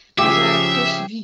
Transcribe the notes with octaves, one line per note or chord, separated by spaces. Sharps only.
C#3 F3 G4 G#4 E5